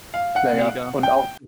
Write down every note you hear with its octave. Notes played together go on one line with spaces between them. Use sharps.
F5
F#5
G5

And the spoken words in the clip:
Player. Mega. Und auch